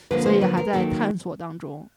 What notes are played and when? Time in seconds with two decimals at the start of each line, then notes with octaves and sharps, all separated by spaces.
0.11 D3 F3 A#3 B4
0.26 C5
0.41 B4
0.57 A#4
0.73 D#3 F#3 A#3 A4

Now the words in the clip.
所以还嗯在探索当中。